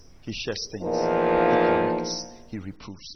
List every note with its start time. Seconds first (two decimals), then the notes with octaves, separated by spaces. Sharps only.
0.82 E2 A#2 F3 A#3 D#4